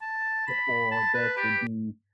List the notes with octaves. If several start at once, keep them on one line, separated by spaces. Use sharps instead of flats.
A5
B5
A5
B4
G4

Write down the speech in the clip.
yeah. for there to be